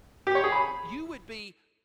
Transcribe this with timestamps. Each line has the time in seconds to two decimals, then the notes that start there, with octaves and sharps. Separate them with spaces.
0.27 G4
0.35 C#5
0.44 G#4
0.52 B5